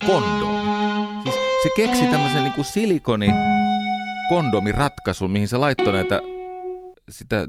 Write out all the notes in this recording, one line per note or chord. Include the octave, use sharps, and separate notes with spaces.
G#3
C5
B3
G4
G#3 F#5
F#4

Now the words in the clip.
kondoomi. Siis se keksi tämmöisen niin kuin silikoni kondomiratkaisun, mihin se laittoi näitä sitä